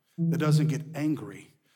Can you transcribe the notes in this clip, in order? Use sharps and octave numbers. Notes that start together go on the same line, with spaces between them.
E3
D#3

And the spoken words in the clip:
that doesn't get angry